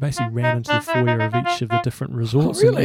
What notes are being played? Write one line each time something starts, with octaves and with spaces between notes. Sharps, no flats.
F4
D#4
D4
E4
D#4
D#4
D#4
F4
F4
F4